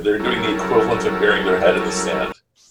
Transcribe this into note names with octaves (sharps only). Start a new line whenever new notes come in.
F#3 G3 C#4 E4 A4 A#4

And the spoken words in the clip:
They're doing the equivalent of burying their head in the sand.